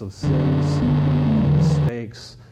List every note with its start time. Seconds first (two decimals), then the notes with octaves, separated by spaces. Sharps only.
0.23 F#2 D3
0.82 F#2 D3 B3
1.06 D4
1.11 B3
1.26 A3
1.40 E2 D3 F#3
1.59 E3